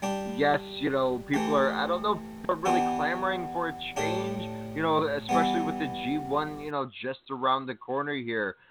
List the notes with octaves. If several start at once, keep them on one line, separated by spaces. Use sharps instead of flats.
G3 D4 G4
E3 A3 G4
E3 B3 D4 G4
A2 A3 D4 G4
E3 G3 B3